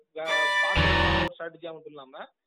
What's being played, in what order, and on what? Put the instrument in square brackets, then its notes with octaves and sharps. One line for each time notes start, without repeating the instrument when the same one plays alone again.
[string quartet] D5 B5 D6
[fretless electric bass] D1 E2 D3 [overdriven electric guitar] E3 F#3 [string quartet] D5 A#5